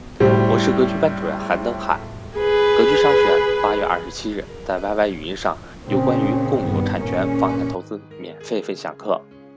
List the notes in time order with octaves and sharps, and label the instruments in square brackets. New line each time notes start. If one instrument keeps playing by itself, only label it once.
[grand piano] A2 G3 C5
[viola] G#4 B4
[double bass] A#2 C4 [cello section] C#3
[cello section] G2 [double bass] D#3 B3
[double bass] A#2 A#3 [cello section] C#4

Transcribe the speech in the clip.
我是格局班主任韩登海，格局商学院八月二十七日在 YY 语音上 有关于共有产权房产投资免费分享课。